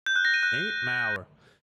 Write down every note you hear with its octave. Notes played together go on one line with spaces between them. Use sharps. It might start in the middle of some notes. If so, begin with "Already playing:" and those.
G6
F#6
A#6
D#7
F#6